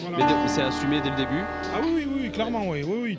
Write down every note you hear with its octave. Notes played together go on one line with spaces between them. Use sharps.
D#1 D#3 D4 F#4 G#4 A5